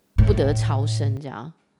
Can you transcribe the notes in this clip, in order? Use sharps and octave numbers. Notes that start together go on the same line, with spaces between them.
A2